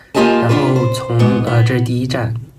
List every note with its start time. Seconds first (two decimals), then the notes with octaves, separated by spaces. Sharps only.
0.14 A#3 F4 G4 D#5 G#5 A5
0.49 B3 D4 F4 G4 B4
0.76 C5
1.19 G#2 B3
1.47 B3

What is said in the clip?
然后从呃这是第一站，